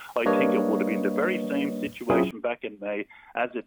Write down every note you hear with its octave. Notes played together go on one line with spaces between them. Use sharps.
G3 A#3 D4 B4 C#5 D#5
F#3 C4 C#4 E4 F4 G#4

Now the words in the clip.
I think it would have been the very same situation back in May as it